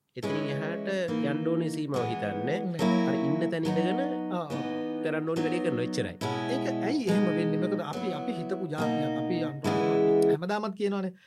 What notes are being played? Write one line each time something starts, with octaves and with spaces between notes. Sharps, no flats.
E3 G#3 C#4 E4
E3 A#3 D#4
E3 G#3 B3
F#3 A#3 C#4 E4
F#3 B3 D#4
E3 B3 D#4
F#3 B3 D#4
B2 G#3 C#4 E4
B2 G#3 D#4
F#3 B3 E4
B2 A#3 D#4
C#3 E3 G#3 B3 E4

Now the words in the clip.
එතිනින් එහාට යන්ඩෝනේ සීමාව හිතන්න. අර ඉන්න තැන ඉඳගෙන. කරන්න ඕනි වැඩි කර නොච්චරයි ඒක ඇයි එහෙම වෙන්න? මෙකද අපි අපි හිතපු ජාතියක්. අපි අන්රාධප අපි හැමදාමත් කියනවානේ.